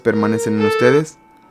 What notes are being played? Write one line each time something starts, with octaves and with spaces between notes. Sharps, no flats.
A#4
A4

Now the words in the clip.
permanecen en ustedes,